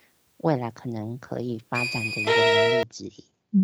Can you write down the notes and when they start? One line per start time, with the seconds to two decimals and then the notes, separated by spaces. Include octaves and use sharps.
1.74 D7 D#7
2.26 A#4 E5